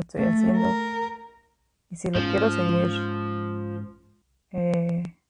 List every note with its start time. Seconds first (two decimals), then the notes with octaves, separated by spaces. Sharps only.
0.18 A3
0.56 A#4
2.15 G#2 F3 C#4